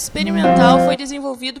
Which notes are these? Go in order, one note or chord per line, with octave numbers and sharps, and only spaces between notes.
G3
F3 C4 F4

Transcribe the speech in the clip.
experimental foi desenvolvido